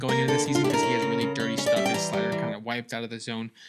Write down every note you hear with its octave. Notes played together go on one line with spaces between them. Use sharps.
A#3 A#4
D3 A4
D3
F4
E4 G4
C#5
A#4
C#4
C#3
C#3
C#4
C#4 C#5
D5
G3 E5
G5
E3 A#5
G3
E3